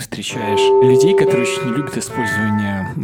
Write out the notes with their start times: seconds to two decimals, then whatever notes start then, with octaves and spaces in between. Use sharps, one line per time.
0.30 G2
1.27 F#3
2.10 A3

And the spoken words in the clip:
встречаешь людей, которые очень не любят использование